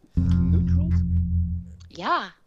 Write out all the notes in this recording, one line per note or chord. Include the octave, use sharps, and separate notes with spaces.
E1 F2